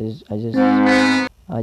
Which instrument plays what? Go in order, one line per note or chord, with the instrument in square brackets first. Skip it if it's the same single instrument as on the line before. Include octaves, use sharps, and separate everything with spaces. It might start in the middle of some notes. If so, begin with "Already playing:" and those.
[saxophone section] G#2 [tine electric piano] C4
[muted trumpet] B3